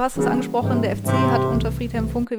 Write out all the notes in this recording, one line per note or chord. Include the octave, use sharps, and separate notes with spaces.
C#3 E3 G3 A#3 C#4 F#4
G#2 C3 E3 G3
G#2 C3 E3 G3
C2 C3 E3 A3
C2 C3 E3 A3